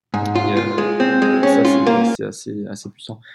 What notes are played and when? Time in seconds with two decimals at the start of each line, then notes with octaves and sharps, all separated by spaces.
0.14 G#2
0.35 F4
0.57 F4
0.78 G#3
1.00 C4
1.22 G#3
1.43 C#4
1.65 F4
1.87 A#3